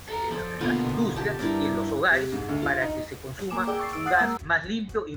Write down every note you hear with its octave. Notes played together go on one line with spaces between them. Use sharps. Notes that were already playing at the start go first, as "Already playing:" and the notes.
A4 A#5
F3 A4 C5 D5
B2 D3 A#3 B3 F4
G4 A5
G2 D4 E4 A#4
C3
G#2
D2
F4
D#4
A#3 G#5 D6 E7
G#4 D5 G5 D6 E6
C#6 A6 C7
E6 D7
F#5 D#6 F#6 A6 C7
G#3 A#3 E6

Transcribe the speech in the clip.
las industrias y en los hogares para que se consuma un gas más limpio y